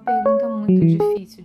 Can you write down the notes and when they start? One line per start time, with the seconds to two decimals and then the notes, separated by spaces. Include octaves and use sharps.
0.07 F#5
0.26 C#5
0.68 F#3
0.82 E3
1.00 G#4